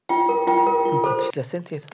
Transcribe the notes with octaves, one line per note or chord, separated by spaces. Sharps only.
F4 G5
A#4
F4 G5
A#4
F4
A4 C5